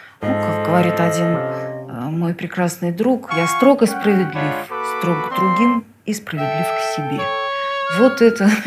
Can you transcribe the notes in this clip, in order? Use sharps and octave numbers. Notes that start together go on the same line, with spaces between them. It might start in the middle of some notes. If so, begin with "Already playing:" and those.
G#2 F3 A4 D#5
C3 C#4 F5
F4 F5 F#5 G#5 C#6
C#4 F#5 G5
G#3 D4 F4 C#5 F#5 B5
A#3 F#4 A4 B4 B5 D6
A#3 C4 D5 C6
A4 E5 G5
C#5
F6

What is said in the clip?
Ну, как говорит один э, мой прекрасный друг, я строго справедлив, строг к другим и справедлив к себе. Вот это